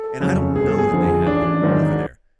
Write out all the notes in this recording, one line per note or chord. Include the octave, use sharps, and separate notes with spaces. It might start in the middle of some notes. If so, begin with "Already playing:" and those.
Already playing: A4
F2 C#3 F#3
G1 G#4
A4
G#4
F2 D3 F3
A1 D4
G#2 D#3 F#3